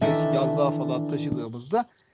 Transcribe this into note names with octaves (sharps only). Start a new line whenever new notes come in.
D#3 E3 D4 A4 E5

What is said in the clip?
yazlığa falan taşıdığımızda